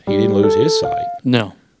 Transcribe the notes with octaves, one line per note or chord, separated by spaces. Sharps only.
G3
A4
F5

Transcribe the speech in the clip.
He didn't lose his sight. No.